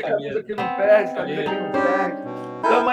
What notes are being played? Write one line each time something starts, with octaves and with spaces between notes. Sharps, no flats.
B3 C4
G3 D#4 G#4
G3 C#4 D4 G4 C5
B2
E4 A4 A#4 G5 G#5 G6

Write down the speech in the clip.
camisa que não perde, camisa que não perde. Estamos